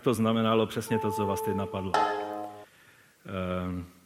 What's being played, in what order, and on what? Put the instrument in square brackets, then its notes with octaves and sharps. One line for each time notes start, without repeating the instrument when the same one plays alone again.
[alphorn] A4
[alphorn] G#2 [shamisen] G#4 A4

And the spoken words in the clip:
to znamenalo přesně to, co vás teď napadlo. Eh,